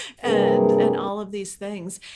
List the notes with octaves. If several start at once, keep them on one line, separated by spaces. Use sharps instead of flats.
G2 C3 A#3 G#4 A#4 B4